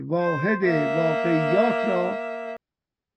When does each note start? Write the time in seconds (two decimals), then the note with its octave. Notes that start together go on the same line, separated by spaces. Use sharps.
0.20 C5
0.65 A#3 E5